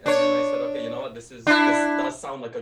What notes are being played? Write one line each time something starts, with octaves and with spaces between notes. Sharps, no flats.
D4 C#5
D4 E4